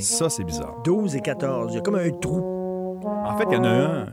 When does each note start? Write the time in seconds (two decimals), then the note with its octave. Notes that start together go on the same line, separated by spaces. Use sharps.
0.11 A#3
0.52 A#3
0.95 G#3
1.36 F3
2.19 F#3
3.03 G#3
3.46 F#3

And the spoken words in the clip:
Ça, c'est bizarre. 12 et 14. Il y a comme un trou. En fait, il y en a un.